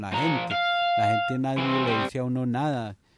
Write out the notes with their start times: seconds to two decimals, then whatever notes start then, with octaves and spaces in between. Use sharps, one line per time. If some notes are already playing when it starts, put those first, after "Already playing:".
0.12 F3 A#5
0.52 F5
1.58 E3 C4
1.87 G3 C4